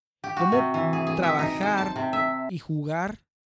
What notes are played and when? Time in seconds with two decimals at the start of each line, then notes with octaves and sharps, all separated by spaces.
0.24 G4
0.37 F#4
0.52 C3
0.74 E3
0.93 G#4
1.07 G#4
1.23 E5
1.39 D#4
1.63 C5
1.77 A5
1.96 C3
2.13 E5